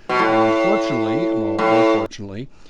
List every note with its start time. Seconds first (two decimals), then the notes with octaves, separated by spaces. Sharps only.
0.09 B2
0.19 A2
1.59 A2